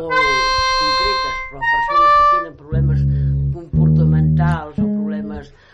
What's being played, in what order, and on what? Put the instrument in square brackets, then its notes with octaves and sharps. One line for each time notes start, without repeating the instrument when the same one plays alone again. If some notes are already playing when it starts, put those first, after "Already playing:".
[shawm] C5
A#5
D5
[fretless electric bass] C#2
D#2
G#3